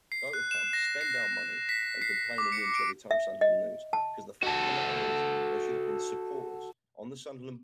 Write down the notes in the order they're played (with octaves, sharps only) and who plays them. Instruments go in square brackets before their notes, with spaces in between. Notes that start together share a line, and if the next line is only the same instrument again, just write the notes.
[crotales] C7
F#6
E7
A#6
C7
B6
C7
D6
C#7
D7
[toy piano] E5
D#5
A5
[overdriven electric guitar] F#4 A4